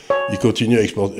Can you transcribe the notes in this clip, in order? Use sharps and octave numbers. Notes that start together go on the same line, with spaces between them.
C#5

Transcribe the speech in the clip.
Ils continuent à exporter.